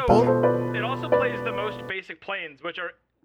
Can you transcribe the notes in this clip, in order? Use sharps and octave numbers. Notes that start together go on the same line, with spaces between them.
B2 F4 A4
B4
A4 C5
B4 D5
B4 D5